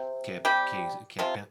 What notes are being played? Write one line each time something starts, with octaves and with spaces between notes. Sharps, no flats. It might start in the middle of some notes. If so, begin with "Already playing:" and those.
Already playing: C3 C4
G3 G4
C3 F3 F4